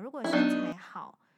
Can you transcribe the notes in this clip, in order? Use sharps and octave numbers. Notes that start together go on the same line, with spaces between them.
E4
F#3 B3 D4 D#4